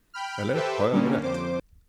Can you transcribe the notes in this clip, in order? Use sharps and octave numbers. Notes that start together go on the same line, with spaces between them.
G5 B5 F6
G4 A4 B4 C5 E5 G5
D3 G3 A#3 C#4
F2 C5 D6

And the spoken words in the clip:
Eller har jag rätt?